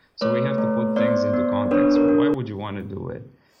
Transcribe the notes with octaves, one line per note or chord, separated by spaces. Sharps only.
A3 B4 C#5
A3
B3 C5 D5
B3
D4 B4 C#5
A#4
D4